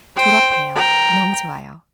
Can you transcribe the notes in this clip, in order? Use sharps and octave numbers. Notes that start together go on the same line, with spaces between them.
C5 G5
G5 A#5